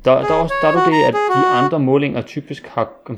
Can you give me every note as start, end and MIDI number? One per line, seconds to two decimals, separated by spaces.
0.22 0.41 68
0.50 0.74 73
0.76 0.88 66
0.92 1.08 82
1.14 1.27 68
1.29 1.67 66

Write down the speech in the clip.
Der, der, er også, der er det, at de andre målinger typisk har, kan man